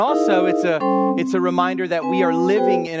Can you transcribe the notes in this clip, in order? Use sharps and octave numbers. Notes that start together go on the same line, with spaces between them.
D#4 E4 G#4 A#4 D#5 F5
G3 C#4 A4 C5 G5 C6
C4
C4 B4 G#5
B3 F#4 G#4 B4 C5 G5